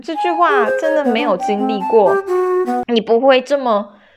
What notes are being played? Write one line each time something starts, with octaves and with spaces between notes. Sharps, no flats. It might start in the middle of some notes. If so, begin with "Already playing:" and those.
G#5
G#4
C5
C#5
B3
D4
G5
C4
A5
G4
F#4
B3